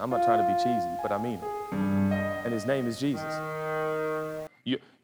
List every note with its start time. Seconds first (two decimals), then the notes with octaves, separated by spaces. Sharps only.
0.11 F4
0.99 G#5
1.42 G#4
1.72 G2
2.11 D#5
3.14 D#3